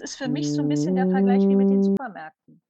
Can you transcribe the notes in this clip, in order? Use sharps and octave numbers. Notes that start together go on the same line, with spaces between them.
D3
F#3
G3